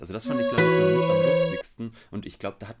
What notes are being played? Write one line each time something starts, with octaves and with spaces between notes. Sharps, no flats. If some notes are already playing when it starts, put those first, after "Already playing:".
B3 C#5
E3 F#4 B4
C5